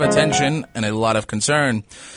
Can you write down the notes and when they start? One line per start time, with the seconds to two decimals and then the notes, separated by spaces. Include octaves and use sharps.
0.01 C#3 D#5
0.05 F3 G#3
0.16 D#5
0.32 F#5